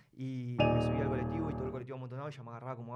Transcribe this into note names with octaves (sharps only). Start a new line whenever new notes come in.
D#1 D#4 D5 G#5 D#7 F7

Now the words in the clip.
Y me subía al colectivo y todo el colectivo amontonado y ya me agarraba como